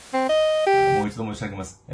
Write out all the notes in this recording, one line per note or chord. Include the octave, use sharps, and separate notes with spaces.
C4
D#5
G4